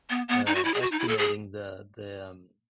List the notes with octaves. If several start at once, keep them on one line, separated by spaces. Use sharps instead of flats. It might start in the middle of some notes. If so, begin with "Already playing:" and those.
B3
B3
D#4
F#4
E4
G#4
F#4
D#4
E4
A4
G#4